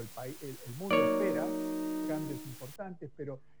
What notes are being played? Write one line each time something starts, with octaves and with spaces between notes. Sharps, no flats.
F#3 A#3 D#4 C#5 D5